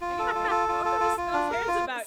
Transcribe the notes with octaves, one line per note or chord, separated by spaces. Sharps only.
F4
A4
F4
A4
F4
A4
F4
F4
D4
A#4
F4